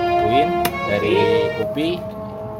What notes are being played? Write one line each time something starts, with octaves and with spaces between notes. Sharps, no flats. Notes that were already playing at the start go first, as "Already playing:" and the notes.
Already playing: F4
F4
C#5
A#4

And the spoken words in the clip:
UIN dari UPI.